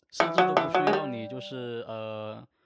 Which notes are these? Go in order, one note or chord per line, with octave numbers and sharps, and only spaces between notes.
E3
F#3
E3
F#3
G#3
G3